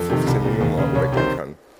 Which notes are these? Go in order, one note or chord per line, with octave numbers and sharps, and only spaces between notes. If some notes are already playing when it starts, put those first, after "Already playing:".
Already playing: F2 A4
C3 D#3
C2
A#2
D#2
C#3
C2 C#5
C3 D#3 C5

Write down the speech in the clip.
15 Millionen Euro weggeben kann.